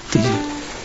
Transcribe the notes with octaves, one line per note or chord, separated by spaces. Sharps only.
E4
G4
D4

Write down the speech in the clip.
っていう。